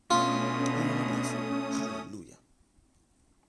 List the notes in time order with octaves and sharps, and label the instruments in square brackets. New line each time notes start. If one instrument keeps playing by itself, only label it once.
[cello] B2 D4 [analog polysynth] A3 C#4 D#6 [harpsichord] F4